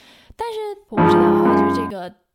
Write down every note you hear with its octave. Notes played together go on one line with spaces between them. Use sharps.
G2 F3 G#3 D#4 F4
F#2